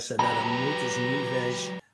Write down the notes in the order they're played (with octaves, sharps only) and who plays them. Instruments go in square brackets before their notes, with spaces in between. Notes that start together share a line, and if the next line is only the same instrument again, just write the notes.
[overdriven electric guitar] F#3 G4 [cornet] B4 [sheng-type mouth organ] A#5 [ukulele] B5